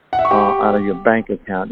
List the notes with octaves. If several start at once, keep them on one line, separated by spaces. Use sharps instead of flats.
F#5
E5
C#6
G4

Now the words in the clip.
uh, out of your bank account.